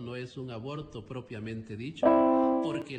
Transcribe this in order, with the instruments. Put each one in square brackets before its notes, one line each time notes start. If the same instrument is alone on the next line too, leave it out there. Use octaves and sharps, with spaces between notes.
[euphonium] C4 [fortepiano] E4 D5